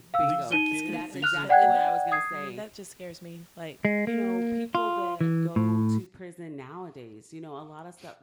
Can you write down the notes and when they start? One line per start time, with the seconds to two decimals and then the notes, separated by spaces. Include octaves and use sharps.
0.14 F5 E6
0.51 D#4 D#7 G7
1.22 F6 F#6 F7
1.49 D5 F#5 G5 F#6 G#6
2.12 D#6 G#6 C7
3.85 G#3
4.07 A#3
4.75 F4
5.21 E3
5.56 A2